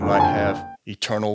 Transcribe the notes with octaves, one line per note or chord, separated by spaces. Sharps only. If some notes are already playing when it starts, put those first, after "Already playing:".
Already playing: F#1 F2 D3
A5
G#5
G5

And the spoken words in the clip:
might have eternal